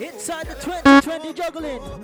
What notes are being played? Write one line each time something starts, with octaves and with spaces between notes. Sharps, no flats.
C#4